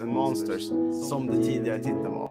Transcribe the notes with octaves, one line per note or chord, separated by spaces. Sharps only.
A2 G#3 D#4
A2 E3 B3
B2 A3 C#4 E4
C#3 E3 A3 E4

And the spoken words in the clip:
and Monsters, som det tidigare titeln var.